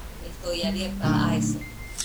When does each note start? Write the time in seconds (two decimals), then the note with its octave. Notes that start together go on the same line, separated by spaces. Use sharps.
0.63 G#1 G3
1.03 A#2 D3 F#3 A3 D4 D#4
1.61 C7